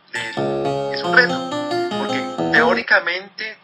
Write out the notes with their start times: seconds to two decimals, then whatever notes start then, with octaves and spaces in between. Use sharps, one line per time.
0.16 A5
0.37 C#2
0.65 C#3
1.04 F3
1.29 C4
1.52 D4
1.71 F4
1.91 G#3
2.09 C4
2.39 E2
2.56 A#3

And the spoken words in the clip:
es un reto, porque teóricamente